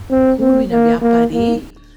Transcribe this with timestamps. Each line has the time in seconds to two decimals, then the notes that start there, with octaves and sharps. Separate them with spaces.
0.11 C4
0.41 C4
0.71 A#3
1.02 A#3
1.33 A#3